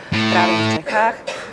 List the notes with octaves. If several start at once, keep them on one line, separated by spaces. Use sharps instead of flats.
A2